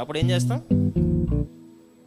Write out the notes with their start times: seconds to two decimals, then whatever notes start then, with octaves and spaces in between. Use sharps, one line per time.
0.22 B2
0.71 G2 D#3 G3 B3
0.96 G1 D#2 F3
1.27 A#1 D3